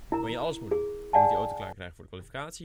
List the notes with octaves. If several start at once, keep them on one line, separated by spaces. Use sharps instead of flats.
E4 A#4 A#5
G#4
G#4 D5 F#5 G#5 A5